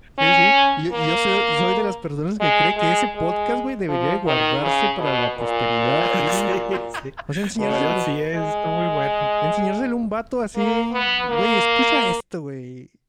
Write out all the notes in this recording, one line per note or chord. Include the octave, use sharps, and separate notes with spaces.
C#4
A#3
G#3
G#3
G#3
F3
D#3
C#3
B2
A#2
B2
G#3
A#3
B3
A#3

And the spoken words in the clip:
Sí, sí. Y yo, y yo soy, soy de las personas que cree que ese podcast, güey, debería de guardarse para la posteridad. ¿sí? Sí. O sea, La enseñárselo, verdad, sí, es muy bueno. enseñárselo a un vato así, güey, escucha esto, güey.